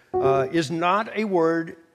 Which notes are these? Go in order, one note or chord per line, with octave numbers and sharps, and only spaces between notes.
F#4
G4
G4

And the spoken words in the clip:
uh, is not a word